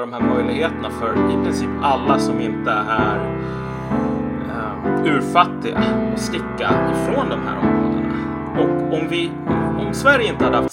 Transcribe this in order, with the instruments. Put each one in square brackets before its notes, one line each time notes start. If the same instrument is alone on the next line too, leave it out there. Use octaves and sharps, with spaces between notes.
[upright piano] E2 B2 A3 D4
E2 B2 G3 D4
D3 A3 E4
C2 C3 E3
E2 D3 A3 C4
D3 G3 B3 F4
C2 B2 A3
C2 C3 E3
E2 D3 A3 E4
D3 F3 C4 F4
D2 C3 E3
C2 C3 G3 C4 E4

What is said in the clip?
de här möjligheterna för i princip alla som inte är um, urfattiga och sticka ifrån de här områdena. Och om, vi, om, om Sverige inte hade haft